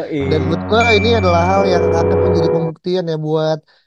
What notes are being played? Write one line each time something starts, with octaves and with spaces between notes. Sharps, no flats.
F#2
D7
B2 D#3 F3 G#4